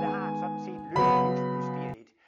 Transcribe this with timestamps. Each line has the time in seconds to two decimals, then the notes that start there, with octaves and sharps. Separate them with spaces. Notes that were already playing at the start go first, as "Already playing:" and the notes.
Already playing: D#3 G#3 B3 G#5
0.95 C#3 F#3 B3 B5